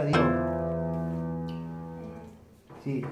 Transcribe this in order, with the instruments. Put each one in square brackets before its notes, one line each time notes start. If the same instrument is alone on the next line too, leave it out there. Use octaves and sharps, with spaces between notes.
[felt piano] E2 [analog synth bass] E3 [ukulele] E4 F4 C5